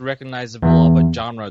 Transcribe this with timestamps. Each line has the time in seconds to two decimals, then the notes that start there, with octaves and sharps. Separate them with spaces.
0.63 E2